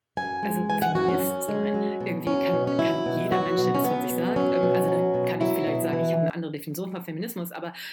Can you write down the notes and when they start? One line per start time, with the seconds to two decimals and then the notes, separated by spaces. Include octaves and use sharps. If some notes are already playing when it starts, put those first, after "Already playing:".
0.17 F#2 G#5
0.43 G#3
0.70 E3 G#5
0.82 F#5
0.95 F#2 F#4
1.08 C#4
1.22 F#2
1.49 G#3
1.74 F#3
2.00 B2
2.27 F#3 C#4
2.53 B2
2.67 C#4
2.79 F#3 E4
3.06 B2
3.31 F#3 F#4
3.58 B2
3.75 C#4
3.84 F#3 B3
4.10 B2
4.36 F#3 C#4
4.63 B2
4.88 F#3
5.14 B2
5.41 F#3 E4
5.67 B2
5.93 E3